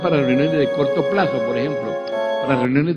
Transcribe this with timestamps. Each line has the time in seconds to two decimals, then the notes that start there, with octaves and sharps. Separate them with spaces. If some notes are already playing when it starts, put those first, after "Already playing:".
Already playing: F#3 B3 C#5
0.15 D#3
0.48 F#3 B3
0.80 G#3
1.14 C4 F4
1.46 G#3
1.79 C4 F4
2.12 A3 C#5
2.44 D4 G4 C5